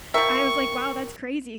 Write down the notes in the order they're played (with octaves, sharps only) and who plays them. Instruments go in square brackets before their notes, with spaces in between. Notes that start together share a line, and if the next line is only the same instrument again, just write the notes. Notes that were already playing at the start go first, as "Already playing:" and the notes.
[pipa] F3 E5 [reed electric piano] A#4 G5 [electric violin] C#6